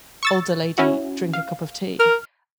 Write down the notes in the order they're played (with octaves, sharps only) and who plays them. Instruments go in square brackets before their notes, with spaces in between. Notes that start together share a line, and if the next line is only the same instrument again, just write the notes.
[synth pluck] C#6 E6 A6
C#4 E4 F#4
F5
[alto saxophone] A#4 [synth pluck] F6